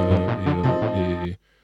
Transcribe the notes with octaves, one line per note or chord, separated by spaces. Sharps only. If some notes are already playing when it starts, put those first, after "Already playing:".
Already playing: F3 C4 D#4
G2
A#2
D3
C3 F3 C4 D#4
A2